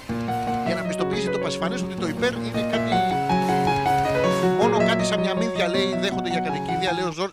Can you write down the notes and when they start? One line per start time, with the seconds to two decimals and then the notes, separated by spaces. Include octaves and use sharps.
0.09 A#2
0.28 A#2 F#5
0.47 A#2 F#5
0.66 F#3 E5
0.85 F#3 D#5
0.99 C#3 F#4
1.13 G#4
1.23 F#3 B4
1.41 C#3 C#5
1.60 F#3
1.79 F#3
1.98 A#2
2.17 A#2
2.36 A#2
2.54 A#2 D#5
2.73 A#2 E5
2.91 F#3 F#5
3.11 C#3 F#5
3.29 F#3 G#5
3.49 C#3 F#5
3.67 C#3 G#5
3.86 C#3 F#5
4.05 C#3 D#5
4.15 B4
4.24 F#3 C#5
4.43 F#3 F#4
4.61 A#2 G#4
4.76 D#5
4.80 F#3 E5
4.99 F#3 D#5
5.18 F#3 D#5
5.37 F#3 C#5
5.55 F#3 D#5
5.74 B2 C#5
5.93 F#3 E5
6.12 B2 F#5
6.31 F#3 F#5
6.49 C#3 G#5
6.69 E3 F#5
6.87 E3 G#5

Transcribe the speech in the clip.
για να πιστοποιήσει το πασιφανές ότι το υπέρ είναι κάτι Μόνο κάτι σαν μια μύδια λέει δέχονται για κατοικίδια. Λέω, Ζορ...